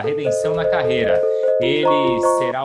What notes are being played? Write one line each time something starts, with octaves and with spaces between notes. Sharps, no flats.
A4
C5 D#5
A4
C5 D#5
A4
C5 D#5
A4
C5 D#5
F4
C5 D#5 A#5 C#6
F4
C5 D#5 A#5 C#6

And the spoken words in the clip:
redenção na carreira. Ele será